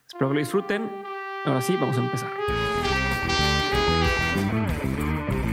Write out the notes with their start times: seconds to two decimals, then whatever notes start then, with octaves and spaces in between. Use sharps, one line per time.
0.14 F4
0.59 G4
1.04 G4
1.93 G4
2.38 G#4
2.83 G4
3.28 G4
3.72 G#4
4.02 G4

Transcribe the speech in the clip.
Espero que lo disfruten. Ahora sí, vamos a empezar.